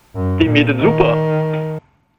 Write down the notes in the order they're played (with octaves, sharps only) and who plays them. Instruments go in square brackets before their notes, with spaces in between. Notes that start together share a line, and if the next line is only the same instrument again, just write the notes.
[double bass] F#2
A#2
D#3